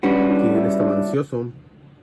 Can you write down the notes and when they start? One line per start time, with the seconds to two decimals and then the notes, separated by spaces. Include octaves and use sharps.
0.03 G3 C#4 D4 F#4 B4
0.30 D4
0.55 E4
0.80 D4